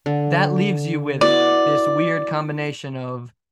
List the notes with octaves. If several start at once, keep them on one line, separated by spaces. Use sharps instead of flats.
D3
B3 E4 F#4 D5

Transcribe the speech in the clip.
that leaves you with this weird combination of